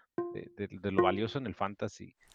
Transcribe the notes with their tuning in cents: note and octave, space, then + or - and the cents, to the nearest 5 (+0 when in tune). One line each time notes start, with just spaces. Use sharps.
F4 -5
F4 +15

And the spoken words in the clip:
de, de- de lo valioso en el fantasy.